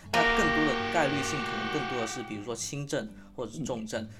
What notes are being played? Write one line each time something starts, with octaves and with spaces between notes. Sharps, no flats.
A#3 F#4 G4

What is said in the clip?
那更多的概率性可能更多的是，比如说轻症或者是重症。